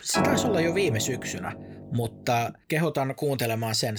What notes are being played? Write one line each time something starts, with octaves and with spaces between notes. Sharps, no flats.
G1 D#2 F#3 E4 G#5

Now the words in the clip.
Se taisi olla jo viime syksynä, mutta kehotan kuuntelemaan sen.